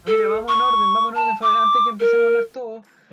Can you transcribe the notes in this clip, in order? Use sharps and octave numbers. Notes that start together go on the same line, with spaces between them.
A4
C#6
A5
D6
A#4